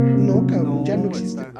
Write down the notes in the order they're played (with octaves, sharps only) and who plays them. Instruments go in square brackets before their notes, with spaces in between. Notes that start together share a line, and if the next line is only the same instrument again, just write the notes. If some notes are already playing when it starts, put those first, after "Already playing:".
Already playing: [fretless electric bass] C3 [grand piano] A#3
[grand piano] C#3
F#3
D4
D#4
F#3
A#3